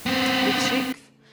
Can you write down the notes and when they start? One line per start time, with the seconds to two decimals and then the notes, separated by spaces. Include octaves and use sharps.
0.06 B3 C4